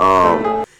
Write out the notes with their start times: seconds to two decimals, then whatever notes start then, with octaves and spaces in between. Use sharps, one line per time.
0.24 A2 A3 A4
0.44 G#4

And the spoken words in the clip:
Um,